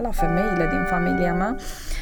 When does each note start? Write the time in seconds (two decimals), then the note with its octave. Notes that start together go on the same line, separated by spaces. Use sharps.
0.19 G3 D5 F#5 G5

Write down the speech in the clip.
la femeile din familia mea,